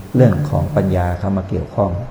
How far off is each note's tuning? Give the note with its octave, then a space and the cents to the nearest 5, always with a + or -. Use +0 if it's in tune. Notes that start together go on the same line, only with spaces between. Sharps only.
D3 -5